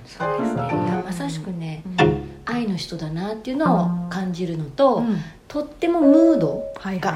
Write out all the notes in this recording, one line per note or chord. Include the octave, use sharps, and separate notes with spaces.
G#4 C5 D5 G5 C6 F#6
A3 A#3 D4 F4
E1 F5 E6
D#1 G2 D3 F3 A5 D7
F4 G#4 F#5
C#2 G#2 D#4 F#4 F5 A5
F3
C#5 D#5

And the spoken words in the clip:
そうですね。いやうん。まさしくねうん。愛の人だなっていうのを感じるのと、うん。とってもムードはいはい。